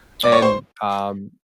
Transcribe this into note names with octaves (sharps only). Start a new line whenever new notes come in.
D5 D6
C#5 C#6
C5 C6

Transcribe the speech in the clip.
And um,